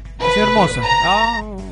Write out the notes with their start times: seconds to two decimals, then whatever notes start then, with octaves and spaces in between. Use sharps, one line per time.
0.20 B4
0.84 A#5